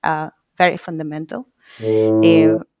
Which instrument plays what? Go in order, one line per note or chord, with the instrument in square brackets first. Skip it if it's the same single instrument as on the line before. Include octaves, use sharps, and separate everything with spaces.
[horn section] A2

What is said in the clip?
uh, very fundamental uh,